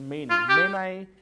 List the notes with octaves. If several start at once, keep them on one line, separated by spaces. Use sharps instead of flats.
F4
G4